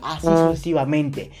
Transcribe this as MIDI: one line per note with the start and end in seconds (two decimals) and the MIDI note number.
0.24 0.50 52